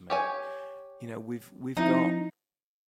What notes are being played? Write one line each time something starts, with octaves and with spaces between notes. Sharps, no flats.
G4 C#5 G#5
F3 C4 D#4 E4